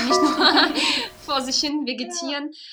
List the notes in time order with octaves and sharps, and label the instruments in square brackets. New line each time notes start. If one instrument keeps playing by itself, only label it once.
[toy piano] F#4 D#5 F5 B5 D6